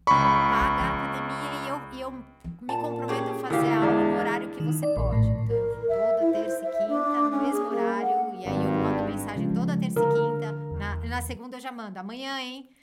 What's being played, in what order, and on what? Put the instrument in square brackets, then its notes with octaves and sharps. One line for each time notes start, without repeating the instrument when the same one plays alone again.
[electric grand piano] C#2 C#6 [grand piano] B5
[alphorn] A#2 [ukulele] A5
[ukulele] C#4 G4 G#4
[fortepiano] D2 G4 [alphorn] E4 [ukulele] A#4 F5
[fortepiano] E2 D4 [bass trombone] G#3
[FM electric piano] D#3
D5
A#1
A2
[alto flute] A#4
E5
E4
C5
E5
D4
C#4
G#4
A#3
F#5
[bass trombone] G#1 [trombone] G2
[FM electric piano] C#3 F3 G#3
[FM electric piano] D3 [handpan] A#4
[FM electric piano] E2